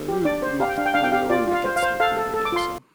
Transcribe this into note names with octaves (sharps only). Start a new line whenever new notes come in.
G4
D4 D5 D6
C5
G4 F5
G5
D4 F5
G5
D4 F5
G5
G4 F5
F4 D5
F4
F5
C5
F5
C5
A4 F5
A4
A4
D6
F4 C6